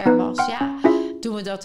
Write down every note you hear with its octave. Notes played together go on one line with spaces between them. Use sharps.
B3 D#4 B4
F#5 G5 C6 F6
C#4
C#4 E4 F4 G#4 E5